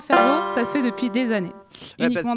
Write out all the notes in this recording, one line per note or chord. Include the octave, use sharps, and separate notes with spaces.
G3 F4